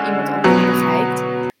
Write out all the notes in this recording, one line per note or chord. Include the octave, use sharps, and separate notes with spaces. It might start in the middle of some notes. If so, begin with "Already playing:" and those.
Already playing: D3 G#3 C#4
B2 F#3 B3